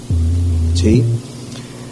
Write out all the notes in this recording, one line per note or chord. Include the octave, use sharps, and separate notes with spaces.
E2
F2
E2
F2
A#2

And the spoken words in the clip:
¿Sí?